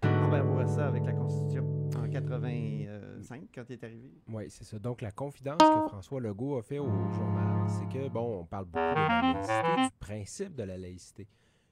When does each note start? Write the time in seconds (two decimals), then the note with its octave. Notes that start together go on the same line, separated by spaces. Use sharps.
0.02 G#2 D3 A3 B3 D4 F#4
5.60 D#4
6.81 G#2 F3
8.75 E2
8.95 D#3
9.09 A#3
9.22 C4
9.34 G2
9.47 A2
9.62 E3
9.77 C4